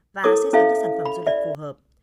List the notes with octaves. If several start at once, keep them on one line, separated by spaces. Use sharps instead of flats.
E4 A4 A#4 C#5 D6 D#6
C#4 E4 A4 E5 F5
B5
D5 E5